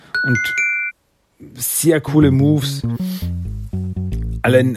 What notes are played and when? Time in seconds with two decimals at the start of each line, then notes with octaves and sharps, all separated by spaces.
0.15 F#6
0.35 C7
0.58 D7
2.07 C#3
2.22 F#2
2.40 G#2
2.62 C#3
2.83 A#2
2.99 F#3
3.22 F2
3.45 G#1
3.73 F#2
3.96 F#2
4.12 A1
4.47 A2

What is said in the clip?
und sehr coole Moves. Allein,